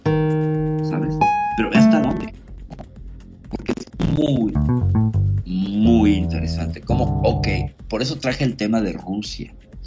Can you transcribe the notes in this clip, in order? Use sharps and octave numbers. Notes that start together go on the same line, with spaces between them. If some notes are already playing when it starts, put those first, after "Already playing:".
D#3
G#5
A3
D2
B2
F#1
A2
G1
E2
C2 G2 D3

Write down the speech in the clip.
¿Sabes? Pero ve hasta dónde. Porque es muy, muy interesante. Como, ok, por eso traje el tema de Rusia.